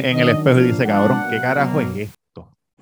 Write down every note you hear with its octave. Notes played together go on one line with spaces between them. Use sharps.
D#3 F#3 D4 D#5
F3 A#3 D4 F5
F3 G#3 B3 D4 F#5
B2 F#3 A#3
B2 F#3 A#3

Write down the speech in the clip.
sí. en el espejo y dice, cabrón, ¿qué carajo es esto?